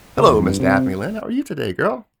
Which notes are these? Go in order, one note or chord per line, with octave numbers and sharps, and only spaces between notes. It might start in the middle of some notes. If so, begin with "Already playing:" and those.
C#3
E2
F2
G2
C3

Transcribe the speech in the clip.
Hello, Miss Daphne Lynn. How are you today, girl?